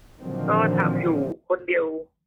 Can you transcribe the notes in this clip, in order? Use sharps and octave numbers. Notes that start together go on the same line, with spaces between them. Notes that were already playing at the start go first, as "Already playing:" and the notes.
A#2 D3 D#3 F3 F#3 C4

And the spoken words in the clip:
ก็ทำอยู่คนเดียว